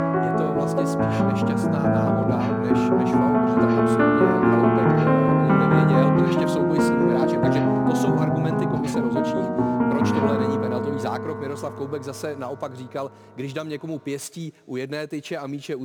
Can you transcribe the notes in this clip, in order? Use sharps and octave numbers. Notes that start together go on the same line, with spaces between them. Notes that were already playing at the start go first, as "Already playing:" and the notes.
Already playing: E3 C#4
F#4
A3
E3
C#4
A2
G3
A#3
E3
A2
G3
B2
A3
B2
F#3
B2
A3
A#2
A3
D4
F#3
A#2
A3
D#3
C4
D#3
G3
D#3
C4
F3
D#4
F3
A#3
F3
D#4
C3
G#3
B3
D#3
C3
G#3
B2
A#3
D#4
F#3
B2
A#3
G#2
A3